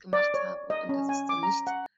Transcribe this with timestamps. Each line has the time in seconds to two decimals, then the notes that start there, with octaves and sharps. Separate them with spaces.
0.13 D5
0.34 C#5
0.70 D#5
0.89 C#4
1.09 G#5
1.29 D6
1.43 A#5
1.67 F#5